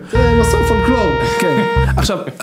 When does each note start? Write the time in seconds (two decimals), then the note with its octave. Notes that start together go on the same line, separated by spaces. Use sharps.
0.15 A#1 D#2 A#4
1.76 C2